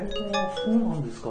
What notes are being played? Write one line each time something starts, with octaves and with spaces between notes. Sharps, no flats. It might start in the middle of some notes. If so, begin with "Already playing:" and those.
G#4 C#5
C#5 G#5 D6 A6
B4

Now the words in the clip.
うん、そうなんですか。